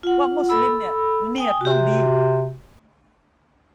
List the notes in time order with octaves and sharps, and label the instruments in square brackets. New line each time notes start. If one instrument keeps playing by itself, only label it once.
[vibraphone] F4 F#5
A4 B5 E6
G5 G#5 D#6
[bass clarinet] C3 [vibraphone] F#4 G4